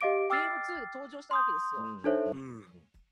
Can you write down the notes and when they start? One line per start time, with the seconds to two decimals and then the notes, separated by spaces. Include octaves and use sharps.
0.01 G4 D#5 F5 D6 D7
0.30 G5 D6 E6 F6 A6 C7
1.31 C6 D#6 G6
2.04 D4 D#4 A4 C5 C#5 E5